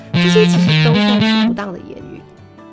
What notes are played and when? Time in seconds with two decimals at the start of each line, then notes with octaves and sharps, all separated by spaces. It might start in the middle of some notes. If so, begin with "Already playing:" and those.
0.15 F3
0.68 D#3
0.94 G#3
1.21 A3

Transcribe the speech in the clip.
这些其实都算是不当的言语。